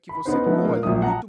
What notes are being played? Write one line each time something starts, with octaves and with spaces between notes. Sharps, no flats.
B5
B3 C#4 D#4 B4 C5
F3 A3 B3 D#4
A#2 A#3
A#1 F3 F#3 E5 D#6
F#5 A5 A#5